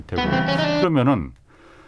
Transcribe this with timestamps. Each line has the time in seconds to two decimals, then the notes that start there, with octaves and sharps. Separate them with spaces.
0.18 C#3 E3 G3 B3
0.33 C4
0.48 C#4
0.59 D#4
0.64 D4